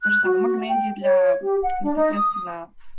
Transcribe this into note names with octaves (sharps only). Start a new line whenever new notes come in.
F#6
F#4
G5
C#5
G4
F#5
D4
D#4
D#6